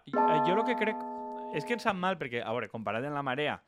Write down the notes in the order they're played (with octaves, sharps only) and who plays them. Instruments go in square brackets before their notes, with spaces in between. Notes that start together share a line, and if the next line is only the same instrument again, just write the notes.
[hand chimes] B3 G#4 D#5 A5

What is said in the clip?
eh, Jo el que crec... És que em sap mal perquè, a veure, comparat amb la marea...